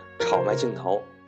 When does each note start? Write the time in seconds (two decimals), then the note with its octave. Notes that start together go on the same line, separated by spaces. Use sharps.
0.20 F3 A#4
0.36 C3 C5
0.51 C3 A#4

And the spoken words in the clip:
炒卖镜头，